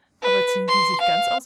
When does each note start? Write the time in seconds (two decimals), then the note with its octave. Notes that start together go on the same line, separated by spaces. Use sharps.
0.22 B4
0.68 C6
1.01 F5